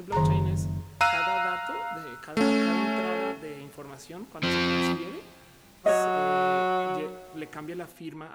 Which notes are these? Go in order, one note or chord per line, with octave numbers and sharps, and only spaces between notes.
F#1 D#3 G#4 A#5
F5 A#5 E6 F#6 D#7
A3 C#4
F3 C4
F#3 C#5 D#5